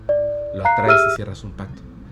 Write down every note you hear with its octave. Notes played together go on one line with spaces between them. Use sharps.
D5
F5 A#5 F#6 C7
G4 G#4 E5 E6 F6 D#7